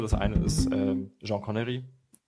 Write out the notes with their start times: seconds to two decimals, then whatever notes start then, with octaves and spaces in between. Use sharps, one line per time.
0.12 B3
0.24 A3
0.35 F3
0.47 D#3
0.58 C4